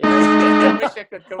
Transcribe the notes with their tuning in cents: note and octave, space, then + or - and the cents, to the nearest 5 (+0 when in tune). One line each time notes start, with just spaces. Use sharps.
G#3 +40 D#4 -30